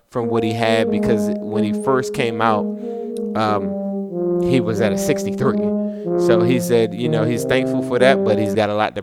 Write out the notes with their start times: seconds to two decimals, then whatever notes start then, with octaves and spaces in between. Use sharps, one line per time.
0.21 A#3
0.87 G#3
1.52 G#3
2.16 A#3
2.48 G#3
2.82 A#3
3.14 G#3
3.47 G3
4.11 F3
4.75 G3
5.40 G#3
6.06 F3
7.02 D#3
7.35 C3
7.99 G3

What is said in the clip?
from what he had because when he first came out, um, he was at a 63. So he said, you know, he's thankful for that, but he's got a lot to